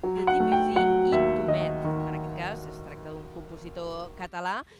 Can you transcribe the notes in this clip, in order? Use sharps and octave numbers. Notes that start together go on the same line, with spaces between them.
F#3
F#5
A3
G5
F#3 F#5
D#2 E5
D#3 D#5
D#3